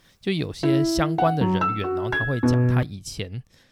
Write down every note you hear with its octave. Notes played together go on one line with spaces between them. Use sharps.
E4
F#5
F#3
E6
F#4
G#6
B2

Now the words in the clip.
就有些相关的人员，然后他会讲他以前